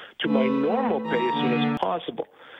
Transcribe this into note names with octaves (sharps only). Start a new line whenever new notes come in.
A3 B4
E3 A#5
D3 A#3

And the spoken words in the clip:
to my normal pay as soon as possible.